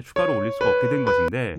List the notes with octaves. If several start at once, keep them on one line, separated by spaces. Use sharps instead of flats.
C#5
B4
B4